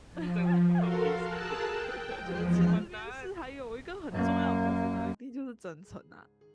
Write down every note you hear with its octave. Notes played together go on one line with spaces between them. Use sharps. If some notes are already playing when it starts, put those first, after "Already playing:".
F3
F#4 A4 A#4 F5 C6
G#4 A#4 A5 E6 F#6
G5
E2 F3 G#3
F#2 A#3